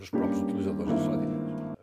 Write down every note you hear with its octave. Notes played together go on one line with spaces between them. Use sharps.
G2 G3 A#3 C#4 G4
G#1 G2 D#3 A#3 E4